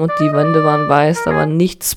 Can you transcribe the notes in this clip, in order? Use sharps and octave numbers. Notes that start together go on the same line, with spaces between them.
D5
D#5
D#5
D5
A#4
A#4
G#4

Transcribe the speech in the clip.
und die Wände waren weiß, da war nichts